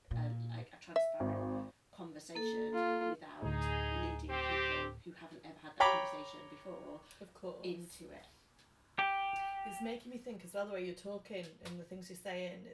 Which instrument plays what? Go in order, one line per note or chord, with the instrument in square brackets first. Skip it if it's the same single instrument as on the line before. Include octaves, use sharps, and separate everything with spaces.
[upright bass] A#2
[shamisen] E5
[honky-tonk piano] G#1
[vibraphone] A#3 A4
[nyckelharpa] F4
[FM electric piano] D2 A2 [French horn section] D#4 G#4
[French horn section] C4 G4
[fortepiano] C#5 G5 A#5 B5 D6
[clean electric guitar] G4